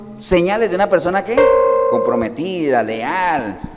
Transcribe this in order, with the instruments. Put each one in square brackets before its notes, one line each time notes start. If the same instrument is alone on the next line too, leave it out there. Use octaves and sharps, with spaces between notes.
[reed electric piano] A#4 C5 C#5 C6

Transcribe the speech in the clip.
señales de una persona que comprometida, leal,